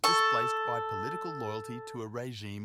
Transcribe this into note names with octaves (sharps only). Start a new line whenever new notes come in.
A4 C#6